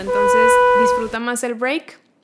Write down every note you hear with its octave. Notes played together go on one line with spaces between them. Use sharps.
B4